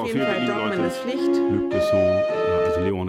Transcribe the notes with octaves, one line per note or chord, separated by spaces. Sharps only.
D#5 F5
C4
C#4 F4
D#5
A4 D#5